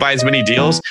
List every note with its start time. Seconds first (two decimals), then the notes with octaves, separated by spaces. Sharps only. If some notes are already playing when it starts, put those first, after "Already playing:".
0.18 D#5
0.58 E2